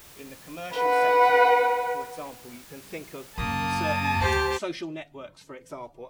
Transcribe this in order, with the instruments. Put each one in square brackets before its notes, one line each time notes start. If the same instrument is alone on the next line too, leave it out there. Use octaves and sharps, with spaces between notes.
[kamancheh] B4 F#5
[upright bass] F#2 C#3 [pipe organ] A#3 D#6 [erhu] A5
[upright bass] D2 [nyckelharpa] G4 C5